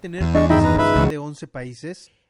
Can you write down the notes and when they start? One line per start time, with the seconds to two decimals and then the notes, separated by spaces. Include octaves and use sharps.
0.20 E2
0.34 G#3 D4 D#5 C#6
0.49 G#1 C#2 G2 D#4 E5 G5 B5
0.64 A#3 B4 A#5
0.78 G#3 F4 B4 D#5 E5 B5
0.96 E1 C#2 G#3 F#4